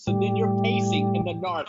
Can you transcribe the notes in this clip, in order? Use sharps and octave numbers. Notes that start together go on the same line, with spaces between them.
A2 G3